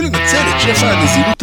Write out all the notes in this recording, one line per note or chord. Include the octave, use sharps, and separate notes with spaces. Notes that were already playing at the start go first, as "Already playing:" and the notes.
Already playing: E2
E3
F3
C3
A2 C#3
G#2 D3
G2 D#3
F#2 E3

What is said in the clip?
לנצל את שפע הנזילות